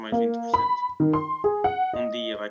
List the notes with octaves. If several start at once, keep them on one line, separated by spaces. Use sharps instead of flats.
A#3
B5
D#3
C6
G#4
F#5
D#5